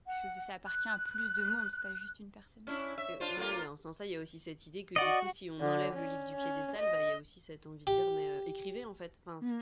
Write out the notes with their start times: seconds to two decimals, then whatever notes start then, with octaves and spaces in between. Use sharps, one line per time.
0.06 F#5
0.67 F#6
2.67 C#4 D4 E4
2.98 E5
3.20 D4 F4 C5
3.37 A3 A#3 F4
4.96 F#4 D5 D#5 F#5
5.61 D3
5.94 C#4
6.36 C#4
6.78 D#5
7.87 G4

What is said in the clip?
Chose ça appartient à plus de monde, c'est pas juste une personne. Et ouais, et en sens ça, il y a aussi cette idée que du coup, si on enlève le livre du piédestal, bah il y a aussi cette envie de dire mais euh, écrivez en fait. Enfin, Mm.